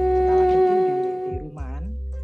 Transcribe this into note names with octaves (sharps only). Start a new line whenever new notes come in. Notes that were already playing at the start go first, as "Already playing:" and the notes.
Already playing: F#4